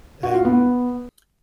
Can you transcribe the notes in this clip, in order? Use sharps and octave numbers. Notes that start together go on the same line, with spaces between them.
F#4
F4
B3